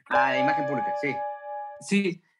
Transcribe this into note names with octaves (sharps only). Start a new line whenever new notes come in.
D5 G#5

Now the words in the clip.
Ah, imagen pública, sí. Sí,